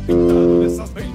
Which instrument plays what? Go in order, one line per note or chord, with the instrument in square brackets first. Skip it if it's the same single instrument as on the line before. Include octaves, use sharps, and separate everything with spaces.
[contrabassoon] F2